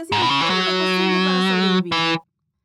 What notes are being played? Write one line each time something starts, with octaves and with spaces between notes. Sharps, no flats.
G#2
B2
C#3
E3
F#3
E3